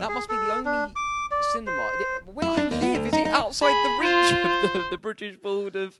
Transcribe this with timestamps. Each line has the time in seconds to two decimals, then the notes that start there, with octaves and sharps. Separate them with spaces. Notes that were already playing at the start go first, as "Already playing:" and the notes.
0.08 G#4
0.29 A4
0.65 D4
0.96 D6
1.31 D5
1.67 C5
2.42 E4
2.57 D4
2.71 D#2
2.82 B3
2.95 D2
3.13 D#4
3.25 D#4
3.62 G#4 B5
4.01 F4 C5
4.48 C5